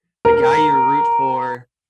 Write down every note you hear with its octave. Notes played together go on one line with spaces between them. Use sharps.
A#4